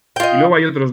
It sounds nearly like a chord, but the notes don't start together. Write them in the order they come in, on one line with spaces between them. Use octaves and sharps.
G5 F4 D#5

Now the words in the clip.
Y luego hay otros